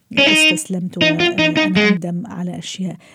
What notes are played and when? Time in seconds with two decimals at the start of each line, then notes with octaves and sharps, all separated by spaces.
0.18 C#4
0.26 D#4
1.02 D#4
1.20 F4
1.39 D#4
1.57 D#4
1.76 G#3